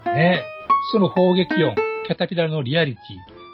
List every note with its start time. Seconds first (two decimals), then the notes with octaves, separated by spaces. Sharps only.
0.06 F4
0.35 D#5
0.70 C#6
1.16 A5
1.50 D#4
1.77 A4